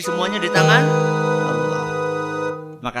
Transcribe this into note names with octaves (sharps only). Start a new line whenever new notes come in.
G#2 B4 D#6
D#3